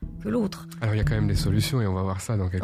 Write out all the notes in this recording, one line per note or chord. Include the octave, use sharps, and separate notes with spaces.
E3
D3
E3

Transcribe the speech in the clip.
que l'autre. Alors il y a quand même des solutions et on va voir ça dans quelques